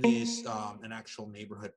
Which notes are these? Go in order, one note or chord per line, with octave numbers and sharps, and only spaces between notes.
A#3